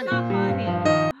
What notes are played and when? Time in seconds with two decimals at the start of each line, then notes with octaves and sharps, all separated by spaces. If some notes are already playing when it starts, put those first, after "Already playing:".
Already playing: C5
0.11 A#2
0.30 G3
0.49 G2
0.67 F3
0.85 D#3 D#5